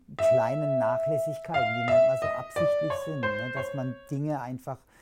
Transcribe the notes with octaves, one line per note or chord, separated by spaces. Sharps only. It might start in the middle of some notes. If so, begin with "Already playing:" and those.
E5
F5
E5
D#5
D5
C#5
C5
C#5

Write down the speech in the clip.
kleinen Nachlässigkeiten, die nicht mal so absichtlich sind, ne? dass man Dinge einfach